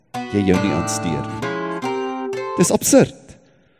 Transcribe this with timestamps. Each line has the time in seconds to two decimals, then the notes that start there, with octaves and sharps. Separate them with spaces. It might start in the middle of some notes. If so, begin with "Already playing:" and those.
0.14 B3 F#4
0.54 A2 D#3 D4
1.42 F3 G#3 C#4 E4
1.82 C4 G4 A#4
2.33 A4 C5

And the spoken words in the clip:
jy jou nie aansteur nie. Dis absurd.